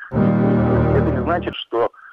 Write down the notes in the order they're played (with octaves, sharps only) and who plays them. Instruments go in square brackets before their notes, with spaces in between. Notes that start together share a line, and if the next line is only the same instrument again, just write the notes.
[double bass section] D#2 A#2 G3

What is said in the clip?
Не, не, не, это не значит, что